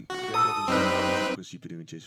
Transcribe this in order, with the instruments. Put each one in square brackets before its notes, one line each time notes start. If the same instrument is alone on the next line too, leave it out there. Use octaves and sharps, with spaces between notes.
[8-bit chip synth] F#4
[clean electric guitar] A4 [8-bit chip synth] D#6
[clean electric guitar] F#2 G3 [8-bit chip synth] C4 D#4 B4